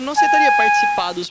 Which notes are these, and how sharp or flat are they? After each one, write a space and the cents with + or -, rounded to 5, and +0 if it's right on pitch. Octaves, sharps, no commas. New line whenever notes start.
G#5 -10